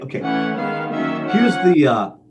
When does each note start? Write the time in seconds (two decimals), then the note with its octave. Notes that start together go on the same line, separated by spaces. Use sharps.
0.22 E3 A3 C#4 F#5
0.57 D#3 G#3 B3 F5
0.92 D#3 F#3 A#3 C#4 E5
1.28 F3 A#3 C#4 F#5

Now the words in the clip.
Okay, here's the uh,